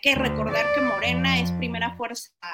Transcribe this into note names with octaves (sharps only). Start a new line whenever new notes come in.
D2
D5
F2